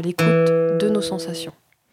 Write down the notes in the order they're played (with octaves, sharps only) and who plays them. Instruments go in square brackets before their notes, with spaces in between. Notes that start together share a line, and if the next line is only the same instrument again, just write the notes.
[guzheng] E3